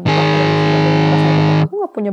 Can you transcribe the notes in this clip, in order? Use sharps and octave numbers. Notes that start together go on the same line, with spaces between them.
D#3 G#4